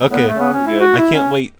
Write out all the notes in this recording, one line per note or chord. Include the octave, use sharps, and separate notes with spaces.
B3
A3
B3
C#4
E4
F#4
E4
C#4